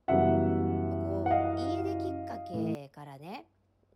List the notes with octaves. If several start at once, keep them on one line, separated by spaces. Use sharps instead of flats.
F#2 C#3 E3 G3 B3 E5 F#5
F#5
D#5 F5
A2 E3